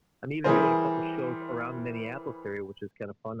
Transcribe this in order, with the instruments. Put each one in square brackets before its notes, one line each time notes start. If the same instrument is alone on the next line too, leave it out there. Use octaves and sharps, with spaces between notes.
[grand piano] E3 G3 G#4 A#4 C5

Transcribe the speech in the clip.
I'm even doing a couple shows around the Minneapolis area, which is kind of fun.